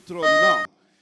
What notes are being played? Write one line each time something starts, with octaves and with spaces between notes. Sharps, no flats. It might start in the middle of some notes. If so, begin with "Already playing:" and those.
D#5